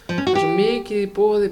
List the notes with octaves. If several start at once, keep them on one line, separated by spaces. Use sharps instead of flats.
F3
C#4
F#4
G4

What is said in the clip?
það er svo mikið í bóði